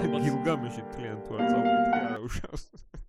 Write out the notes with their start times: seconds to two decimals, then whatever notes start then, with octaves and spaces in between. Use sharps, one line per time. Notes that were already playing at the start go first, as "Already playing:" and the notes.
Already playing: D3 G3 A#3 G5
1.38 B2 G3 A#3 F5
1.65 F5
1.93 F#5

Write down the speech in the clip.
გილგამეში თლიან თუ არ წაუკითხი არა უშავს